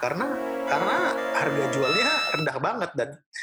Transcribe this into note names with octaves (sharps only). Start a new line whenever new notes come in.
A#3 C#4 E4 F#4 C5
F5 F#5 B5
D5 D#5 F5
E6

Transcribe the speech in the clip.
Karena karena harga jualnya rendah banget dan